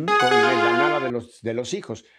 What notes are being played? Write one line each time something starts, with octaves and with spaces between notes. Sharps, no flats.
G#4
F#5
G#4
F4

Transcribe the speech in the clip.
con la nana de los, de los hijos.